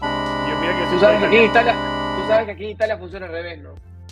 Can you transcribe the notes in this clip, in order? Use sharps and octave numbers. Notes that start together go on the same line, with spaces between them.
C3 G#3 D4 B5